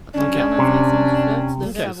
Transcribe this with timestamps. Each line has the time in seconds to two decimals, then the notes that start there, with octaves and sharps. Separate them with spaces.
0.14 C#4 D4
0.58 C3